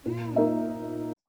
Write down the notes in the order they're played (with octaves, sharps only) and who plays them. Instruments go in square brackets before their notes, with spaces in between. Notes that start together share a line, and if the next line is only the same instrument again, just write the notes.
[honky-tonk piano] A#2
A#3 D#4 A#4 E5